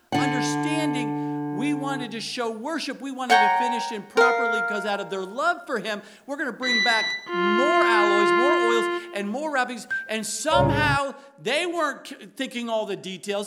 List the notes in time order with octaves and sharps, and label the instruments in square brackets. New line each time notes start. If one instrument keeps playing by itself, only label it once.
[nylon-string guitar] D3 F#5
[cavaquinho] C#5 F#5 G5 A#5
A#4 F5
[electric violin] B6
F4
[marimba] G6
[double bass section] C2 A2 C#3 [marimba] C#5 D5 A#5